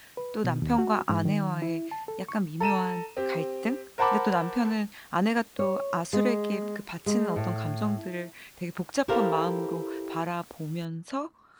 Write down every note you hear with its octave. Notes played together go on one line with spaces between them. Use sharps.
B4
B2
D#2
F#4
G#2
D#3
E4
A5
A4
C#6
A4 A#5 D#7 E7
C4 G4
A#4 C5 F#5 A5 B5 D6
C#5
G#3
G#3
A2
E4 G4 A4 A#4 C5 F5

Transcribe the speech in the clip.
또 남편과 아내와의 약간 미묘한 갈등. 근데 또 남편은 아내가 또 아술에게 그 바치는 어떤 감정들을 되게 복잡한 마음으로 바라보면서